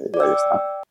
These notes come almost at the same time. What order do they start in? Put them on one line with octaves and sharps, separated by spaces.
D5 D6 E6 G5